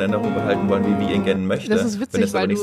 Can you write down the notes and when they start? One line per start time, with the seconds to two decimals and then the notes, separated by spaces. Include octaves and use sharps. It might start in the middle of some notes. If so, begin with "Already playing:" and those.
0.09 A#3
0.23 C#3
0.39 F2
0.54 G3
0.68 A#3
0.84 C#3
0.99 F2
1.14 G3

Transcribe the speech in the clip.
Erinnerung behalten wollen, wie wir ihn gerne möchten, das ist witzig, wenn das aber nicht